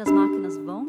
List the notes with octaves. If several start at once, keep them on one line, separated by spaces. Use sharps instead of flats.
D4 G4